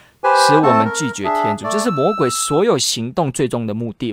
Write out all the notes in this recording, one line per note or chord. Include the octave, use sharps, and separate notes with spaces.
G4 B4 C5 G#5
A3 C4 A4 A5
A#4
D4 G#4 E5
A3 D5
E6